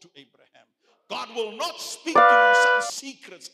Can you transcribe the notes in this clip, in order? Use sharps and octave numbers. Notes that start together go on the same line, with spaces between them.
B4 D5 F5